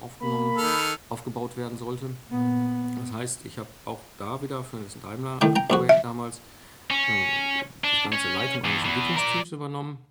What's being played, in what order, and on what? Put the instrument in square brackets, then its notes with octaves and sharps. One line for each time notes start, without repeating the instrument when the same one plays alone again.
[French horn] A#3 [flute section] B5
[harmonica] D#3 A4 F6
[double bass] A#2 B3
[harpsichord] A2 D#3 G5
G5 A#5
A#1 F2 F#4
[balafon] E5
[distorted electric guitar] C#4
D4
C#4 C#5
E2
E2 E3
A#4 D5